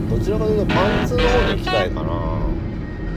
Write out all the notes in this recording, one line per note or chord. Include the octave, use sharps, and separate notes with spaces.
B2 G#3
D#3 G3
F#4